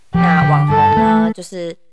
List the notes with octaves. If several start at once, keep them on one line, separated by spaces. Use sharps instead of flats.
F3 G4
D3
G2 A4
A3